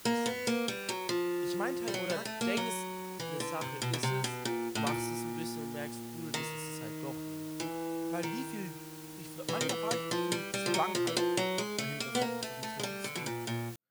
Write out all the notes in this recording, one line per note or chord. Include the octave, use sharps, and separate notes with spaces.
A#3
B3
A#3
G3
F#3
F3
G3
F#3
G3
A3
A#3
F#3
E3
D3
C3
B2
B2
C3
B2
A#2
A2
A#2
D#3
E3
D#3
E3
D#3
E3
E3
F3
G3
G3
F3
F#3
F3
E3
F3
F#3
G#3
A3
A#3
B3
A#3
A3
A3
G#3
G3
D3
B2
A#2
A#2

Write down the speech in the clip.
ist es. ich meinte halt, Oder man, denkst, eine Sache ist es, machst es ein bisschen und merkst, Bruder, das ist es halt doch nicht. weil wie viel, ich, manchmal frage ich mich, wie viel Zwang halt dahinter sein muss, dass man sich dazu zwingt.